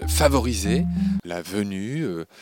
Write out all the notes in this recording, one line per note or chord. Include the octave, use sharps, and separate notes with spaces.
D#2
F3
G3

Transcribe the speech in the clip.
favoriser la venue euh,